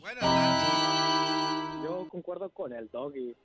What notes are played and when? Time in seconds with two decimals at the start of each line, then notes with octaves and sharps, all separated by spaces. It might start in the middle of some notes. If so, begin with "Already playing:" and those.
0.22 F2 C3 E4 G4 D#5 A#5 B5 F#6
0.63 D#3